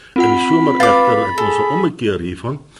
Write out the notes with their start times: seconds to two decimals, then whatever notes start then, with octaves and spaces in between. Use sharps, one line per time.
0.16 C4 F4 F#5 B5
0.80 B4 F5 D6 A6
1.38 G#4 A4